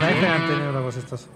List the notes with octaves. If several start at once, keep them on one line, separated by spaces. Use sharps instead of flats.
D3
G#3
B2
G3
E3